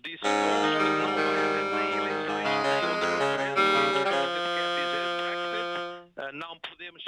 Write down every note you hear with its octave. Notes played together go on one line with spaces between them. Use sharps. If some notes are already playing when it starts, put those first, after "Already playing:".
G#2 C#4
D#3
A#3
D#3
G#3
G#2 G3
G#2
G3
D#3
G#2
G#2
G#2
G#2
D#3
G#2
C#3 G#3
C#3
F2
F2
C#3
C#3
D#2 G3
C#3
C#3
G3
C#3 F3